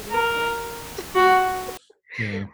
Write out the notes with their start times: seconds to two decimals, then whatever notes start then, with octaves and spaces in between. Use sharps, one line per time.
0.11 A#4
1.15 F#4